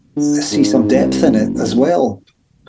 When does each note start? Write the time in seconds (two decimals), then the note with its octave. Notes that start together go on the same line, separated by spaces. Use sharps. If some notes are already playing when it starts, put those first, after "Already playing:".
0.17 D3
0.52 G#2
0.93 C2
1.24 F#1
1.54 B1